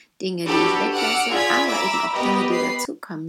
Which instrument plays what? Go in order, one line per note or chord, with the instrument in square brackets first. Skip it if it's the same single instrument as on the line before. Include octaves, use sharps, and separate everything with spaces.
[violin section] D4 F#4 G4 A4 B4
F#5 D6 E6 F6
F4 G#4 D5 G#6 B6
E5 A#5 B5 D6 E6
B3 G4 A#4 B4 D#5
B4 B5 C7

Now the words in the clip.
Dinge, die ich weglasse, aber eben auch Dinge, die dazukommen.